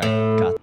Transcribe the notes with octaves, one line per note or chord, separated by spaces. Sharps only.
A2